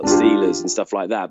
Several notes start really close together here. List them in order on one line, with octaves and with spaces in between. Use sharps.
D4 F4 G4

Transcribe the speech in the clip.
the Steelers and stuff like that.